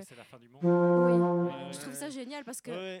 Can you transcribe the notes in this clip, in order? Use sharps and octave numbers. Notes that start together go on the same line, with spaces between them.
F3